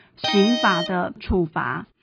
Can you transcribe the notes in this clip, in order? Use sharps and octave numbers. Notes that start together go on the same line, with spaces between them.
D#4 D#5 G5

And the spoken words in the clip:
刑法的处罚，